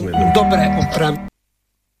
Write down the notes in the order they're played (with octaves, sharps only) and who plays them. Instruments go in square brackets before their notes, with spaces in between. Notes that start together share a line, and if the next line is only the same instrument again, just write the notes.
[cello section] D#2 G3 [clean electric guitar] F#5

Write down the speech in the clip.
dobre, opravím.